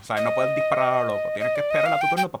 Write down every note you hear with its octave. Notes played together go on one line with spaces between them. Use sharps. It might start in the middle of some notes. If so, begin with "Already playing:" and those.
D#5
D#5
D5
D#5
F5
G5
G5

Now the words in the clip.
O sea, no puedes disparar a lo loco, tienes que esperar a tu turno para